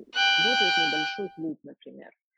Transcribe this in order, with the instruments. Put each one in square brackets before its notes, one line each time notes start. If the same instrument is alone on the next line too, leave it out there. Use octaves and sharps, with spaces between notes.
[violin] G5 F#6